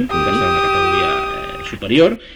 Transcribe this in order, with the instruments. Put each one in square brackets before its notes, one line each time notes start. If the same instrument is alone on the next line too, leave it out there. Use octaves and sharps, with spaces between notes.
[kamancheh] G4 D#6